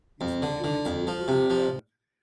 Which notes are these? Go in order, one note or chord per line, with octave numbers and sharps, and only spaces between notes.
F2
D3
D3
F2
F3
C3
F3